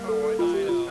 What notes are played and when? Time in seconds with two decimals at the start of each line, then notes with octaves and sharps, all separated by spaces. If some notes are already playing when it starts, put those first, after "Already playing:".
Already playing: G3 A#3
0.08 A4
0.23 A4
0.39 F4
0.54 G4
0.69 F4